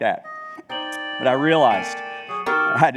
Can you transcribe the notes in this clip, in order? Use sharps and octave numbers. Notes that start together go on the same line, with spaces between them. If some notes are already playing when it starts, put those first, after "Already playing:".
D#5
D#4 C5 D5 G5 A6 F#7
A3 A#4 G#5 C#7 D#7 E7
F#3 G#4
D#3 F#4 G4 D6 D#6 F6 A6